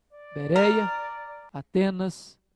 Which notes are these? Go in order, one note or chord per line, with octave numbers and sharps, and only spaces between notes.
D5
A#4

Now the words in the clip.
Bereia, Atenas,